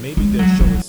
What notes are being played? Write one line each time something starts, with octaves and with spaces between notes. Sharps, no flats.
G#3
F#3
F#3